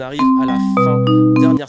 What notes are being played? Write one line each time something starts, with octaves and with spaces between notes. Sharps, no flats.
C4
G3
B2
D#4
C4